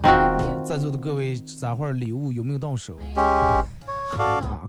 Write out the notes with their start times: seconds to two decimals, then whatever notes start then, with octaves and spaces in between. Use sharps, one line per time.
0.04 D#3 C4 F4 F#4
3.17 G#3 C#4 G4
3.88 C#5
4.19 F#4 A4 D5 F5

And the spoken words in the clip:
在座的各位咱会礼物有没有到手啊？